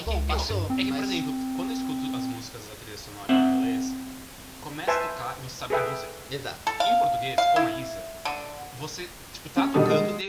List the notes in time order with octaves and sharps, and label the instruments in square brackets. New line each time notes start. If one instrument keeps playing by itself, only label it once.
[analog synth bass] C#2
G2
C4
[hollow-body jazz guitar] C4 E5 F#5
[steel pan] B4 C5 E5 G#5 A5
G#4 A4 B4 E5 G5
[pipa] A4
F5
F5
E4
D3
[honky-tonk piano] C#4
B2 D#3 G3 D4 A4 D#6
G#3